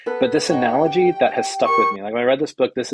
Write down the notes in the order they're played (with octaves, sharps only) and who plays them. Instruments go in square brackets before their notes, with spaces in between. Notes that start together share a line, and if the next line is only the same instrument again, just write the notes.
[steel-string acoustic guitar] B3 A4 B4
[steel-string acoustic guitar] D#4 F#4 C#5 [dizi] G5
[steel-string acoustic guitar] G4
[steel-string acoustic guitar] G4 A#4 [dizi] C#6